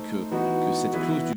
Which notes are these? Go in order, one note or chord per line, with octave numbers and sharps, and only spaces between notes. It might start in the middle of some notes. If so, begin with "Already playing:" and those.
Already playing: A3 D#4 A4 C5
E3 B3 D#4 F#4
E3 B3 E4 B4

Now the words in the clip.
que, cette clause du